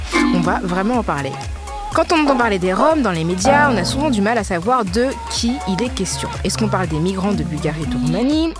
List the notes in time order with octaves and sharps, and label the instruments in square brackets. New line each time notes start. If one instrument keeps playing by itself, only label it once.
[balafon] B3 D4 E4 F4
[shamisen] C4 B4 G#5
D#5 E5
[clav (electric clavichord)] B1 A3 F5 [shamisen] G5
[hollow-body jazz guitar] F#5
C4
C#3
C3
B5
A#3
F3
E3
B3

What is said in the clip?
On va vraiment en parler. Quand on entend parler des Roms dans les médias, on a souvent du mal à savoir de qui il est question. Est-ce qu'on parle des migrants de Bulgarie ou de Roumanie?